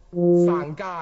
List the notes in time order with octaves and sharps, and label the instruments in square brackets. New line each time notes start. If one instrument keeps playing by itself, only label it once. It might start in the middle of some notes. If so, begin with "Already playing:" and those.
[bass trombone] F3